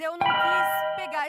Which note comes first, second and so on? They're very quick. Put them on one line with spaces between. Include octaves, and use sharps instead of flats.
G5 B5 F6 D#5